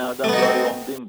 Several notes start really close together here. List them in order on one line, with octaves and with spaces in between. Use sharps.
A3 B3 D#4 F#4 C4